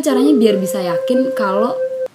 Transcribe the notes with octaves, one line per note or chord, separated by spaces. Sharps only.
G#4
A#4
G#4
C5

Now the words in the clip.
caranya biar bisa yakin kalau